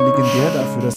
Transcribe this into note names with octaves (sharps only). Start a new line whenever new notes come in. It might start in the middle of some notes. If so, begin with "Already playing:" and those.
Already playing: D#4 C#5
C#3
G#3
C#3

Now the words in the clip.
legendär dafür, dass